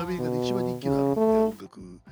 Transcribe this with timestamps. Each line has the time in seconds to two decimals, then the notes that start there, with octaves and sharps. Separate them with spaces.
0.19 B2
0.83 C#3
1.16 A3